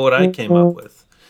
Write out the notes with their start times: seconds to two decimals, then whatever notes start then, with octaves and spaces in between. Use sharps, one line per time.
0.18 F#3
0.49 F3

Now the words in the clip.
what I came up with.